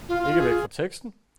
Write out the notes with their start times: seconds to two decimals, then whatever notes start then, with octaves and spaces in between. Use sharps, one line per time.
0.09 F4
0.23 F4
0.38 G#4